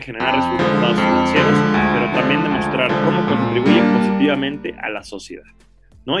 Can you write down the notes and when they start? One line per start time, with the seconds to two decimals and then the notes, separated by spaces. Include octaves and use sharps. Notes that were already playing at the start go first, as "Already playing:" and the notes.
0.20 F2
0.59 D3 F3 G#3
0.98 F2
1.36 D3 F3 G#3
1.74 D2
2.12 D3 F3 G#3 D4
2.51 D2
2.89 D3 F3 G#3 D4
3.28 A#2
3.66 G3 A#3 D4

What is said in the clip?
generar resultados financieros, pero también demostrar cómo contribuye positivamente a la sociedad. ¿no?